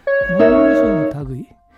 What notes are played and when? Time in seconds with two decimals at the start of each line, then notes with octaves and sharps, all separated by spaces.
0.07 C#5
0.39 D#4 A#4 E5